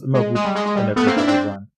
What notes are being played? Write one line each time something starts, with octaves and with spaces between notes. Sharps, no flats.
G#3
G#3
G3
G#3
G#3
G3
A3 B3
A#3 C4
D4 E4
C4 D4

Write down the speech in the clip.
immer gut, in der Gruppe zu sein.